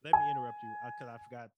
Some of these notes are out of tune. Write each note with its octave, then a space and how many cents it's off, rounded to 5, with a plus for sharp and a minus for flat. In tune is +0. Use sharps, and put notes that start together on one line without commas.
G#5 +10